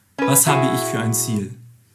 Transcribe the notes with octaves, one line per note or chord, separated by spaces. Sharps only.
C#4 B4
E4 F#4 G#4